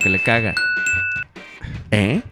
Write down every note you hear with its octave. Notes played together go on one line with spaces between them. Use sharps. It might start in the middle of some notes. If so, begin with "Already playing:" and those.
E7
F#6
E7